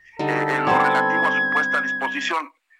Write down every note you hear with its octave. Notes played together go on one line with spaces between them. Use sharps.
D3 G3 D#4 A4
G3 B3 C4 F#5 A5 G#6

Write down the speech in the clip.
eh, en lo relativo a su puesta a disposición.